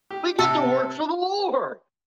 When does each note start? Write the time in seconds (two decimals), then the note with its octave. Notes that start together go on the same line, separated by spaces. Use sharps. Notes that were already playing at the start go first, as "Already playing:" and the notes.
0.11 G4
0.39 C3 A4 E6